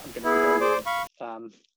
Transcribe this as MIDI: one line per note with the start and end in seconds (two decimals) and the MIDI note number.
0.24 0.56 59
0.24 0.56 64
0.24 0.73 68
0.61 0.77 72
0.61 0.77 74
0.86 1.02 77
0.86 1.02 83
0.86 1.02 85